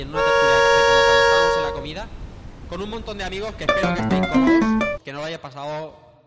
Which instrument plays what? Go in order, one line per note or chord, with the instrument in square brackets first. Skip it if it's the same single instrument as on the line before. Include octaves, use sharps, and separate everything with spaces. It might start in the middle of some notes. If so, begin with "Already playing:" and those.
[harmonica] A#4 C#5
[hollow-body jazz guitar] D5
F3
A2
F#2
F5
C4
E4
A3
D5